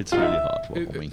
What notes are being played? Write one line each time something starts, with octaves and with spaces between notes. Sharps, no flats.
F4
D#4
E5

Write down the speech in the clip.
It's really It, heartwarming.